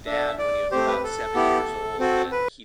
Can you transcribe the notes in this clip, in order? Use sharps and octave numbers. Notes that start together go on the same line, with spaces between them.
D4 E5
A4
D5
A3 C4 G4 C5
B4
A4
B3 E4 G4
C4 F#4 A4
B4